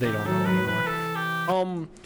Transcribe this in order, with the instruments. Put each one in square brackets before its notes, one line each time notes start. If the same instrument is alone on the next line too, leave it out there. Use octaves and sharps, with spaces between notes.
[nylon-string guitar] C3 E3 [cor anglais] G4
[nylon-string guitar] D#3 F#3 [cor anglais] A4
[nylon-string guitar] D#3 F#3 [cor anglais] B4
[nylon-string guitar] F#3
[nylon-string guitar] C3 E3 [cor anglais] B4
[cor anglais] A4
G4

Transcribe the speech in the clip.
they don't know anymore. Um